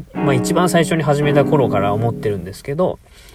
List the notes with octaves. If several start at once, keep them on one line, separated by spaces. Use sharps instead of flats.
F#3 C#4 D#4 F#4 G#4
B2 D3 F#3 G#3 D#4 G4